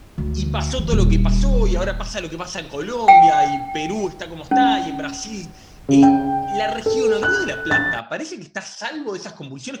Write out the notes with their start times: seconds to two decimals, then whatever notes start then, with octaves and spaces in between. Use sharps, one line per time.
0.18 D2
0.78 E3
0.92 D#1
3.08 G5
4.51 C#4
5.89 C#3
6.03 G5
6.86 A4
7.23 F#6
7.71 A6